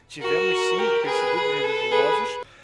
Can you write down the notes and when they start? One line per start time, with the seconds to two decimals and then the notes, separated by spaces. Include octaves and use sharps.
0.22 F#4 A#4
0.78 G4 A#4
1.06 G#4 B4
1.35 G#4
1.63 A4
1.91 G#4 B4